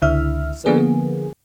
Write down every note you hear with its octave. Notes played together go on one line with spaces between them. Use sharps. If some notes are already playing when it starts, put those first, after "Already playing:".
C#2 D3 E4 E5 F6
D3 F3 A#3 B3 G#4